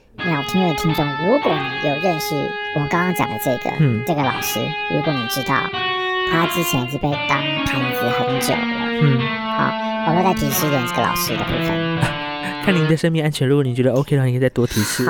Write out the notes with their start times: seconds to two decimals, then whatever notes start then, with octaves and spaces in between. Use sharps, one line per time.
0.20 G#4
0.89 A4
1.42 F#4
1.50 G4
1.58 G#4
4.23 G4
4.35 G#4
5.04 G4
5.74 F#4
6.32 E4
6.42 F4
7.12 D4
7.35 D#4
7.58 C#4
7.81 B3
8.28 C4
8.39 B3
8.50 A#3
9.19 A3
10.50 F#3
10.58 F3
11.27 E3
11.37 F3
11.47 E3
11.97 D3
12.65 D#3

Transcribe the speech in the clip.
鸟听院的听众，如果你有认识我刚刚讲的这个、嗯、这个老师，如果你知道。他之前已经被当盘子很久了。嗯，好，我们再提示一点这个老师的部分。啊、看您的生命安全，如果你觉得 OK 的话，你可以再多提示。